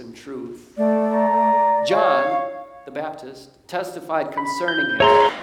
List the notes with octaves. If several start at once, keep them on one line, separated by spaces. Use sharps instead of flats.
A3 D5
A#5
C#5 F5
B5
G6
G#4 C#5 E5 A#5 C6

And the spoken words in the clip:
and truth. John, the Baptist, testified concerning him.